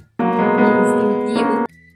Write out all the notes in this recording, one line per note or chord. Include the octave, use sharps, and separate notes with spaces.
F#3 A#3
G#3 B3
G#3 B3
A#3 C#4